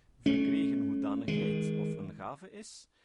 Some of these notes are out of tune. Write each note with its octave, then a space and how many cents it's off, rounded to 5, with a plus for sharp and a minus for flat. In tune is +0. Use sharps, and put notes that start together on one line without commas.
A3 -35 C#4 +0
D#3 +30 G#3 +0